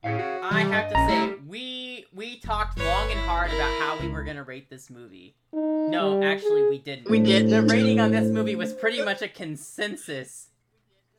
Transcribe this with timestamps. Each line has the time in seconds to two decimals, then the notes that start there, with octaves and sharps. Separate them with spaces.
0.04 A2 G#4 C#5 F5
0.18 F#4
0.51 C3 E3 G3
0.72 G2 D#5
0.95 A#1 C#4 A#5
1.09 G3 A3 E4
2.44 F1
2.77 G1 B4 C#5
3.13 E4
3.46 E4 A#4
4.00 C#2
5.53 D#4
6.00 G3
6.43 G#4
7.09 A2 A3 D4 C5